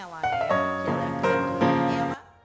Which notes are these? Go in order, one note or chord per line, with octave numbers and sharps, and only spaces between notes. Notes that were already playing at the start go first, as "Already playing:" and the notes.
F#5
F5
E5
F#2 C#5 D#5
C#3 F3 A#3
F#2 A#4 C5
C#3 F3 A#3